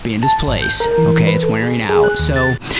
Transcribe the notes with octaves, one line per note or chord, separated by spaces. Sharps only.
A5
G#1
G6
A#4
E3
B4
A4
G#4
G#4
F#6
D#2
A6